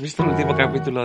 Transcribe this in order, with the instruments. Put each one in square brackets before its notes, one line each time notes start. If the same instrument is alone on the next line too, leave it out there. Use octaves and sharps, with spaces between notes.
[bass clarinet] F#2 [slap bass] D#3 F#3 [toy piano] F4 [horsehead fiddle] F#4